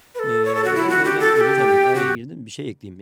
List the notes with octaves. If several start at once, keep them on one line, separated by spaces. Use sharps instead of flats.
B4
A4
C#5
A4
F#4
E4
F#4
G4
A4
A4
G4
F#4